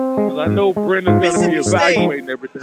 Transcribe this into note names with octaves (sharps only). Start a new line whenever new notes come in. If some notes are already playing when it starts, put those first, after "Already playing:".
Already playing: C4
G#3
G#2
G#3
G#2 F4
F3 G#3
G#2
F3 G#3